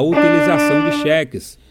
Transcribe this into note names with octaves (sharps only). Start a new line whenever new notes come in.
D4
D4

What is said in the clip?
utilização de cheques.